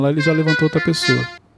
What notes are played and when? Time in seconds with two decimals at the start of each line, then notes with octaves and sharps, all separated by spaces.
0.19 C5
0.47 B4
0.76 F4
1.03 F4